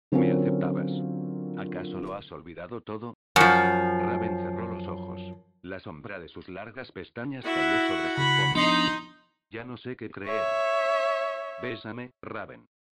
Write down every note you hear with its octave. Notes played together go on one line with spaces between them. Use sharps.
D3 F#3 C4 C#4 F4 A#4
F#2 F3
E4 F#4 E5
C#3 B5
F3 B3 D4 D#4 C6
C#5 E5